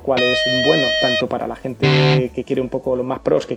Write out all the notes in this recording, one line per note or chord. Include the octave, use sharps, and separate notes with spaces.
D#5
D2 D3